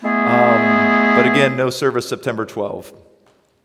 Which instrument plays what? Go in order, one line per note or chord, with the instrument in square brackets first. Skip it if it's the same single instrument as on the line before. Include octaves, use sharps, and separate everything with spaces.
[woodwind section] G#3 A3 B3 E4 G#4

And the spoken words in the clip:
Um, but again, no service September 12.